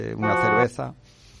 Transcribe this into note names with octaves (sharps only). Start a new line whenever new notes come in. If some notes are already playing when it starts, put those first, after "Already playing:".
F3 F#4 F#5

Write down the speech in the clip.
una cerveza,